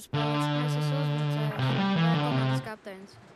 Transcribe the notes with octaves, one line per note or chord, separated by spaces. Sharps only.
D3
C3
A3
G3
E3
D3
C3